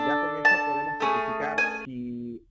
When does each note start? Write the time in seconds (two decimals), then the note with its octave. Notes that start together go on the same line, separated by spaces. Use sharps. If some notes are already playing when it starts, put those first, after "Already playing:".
Already playing: D4 A4
0.45 A5
1.00 A3 C#4 G#4
1.58 G#5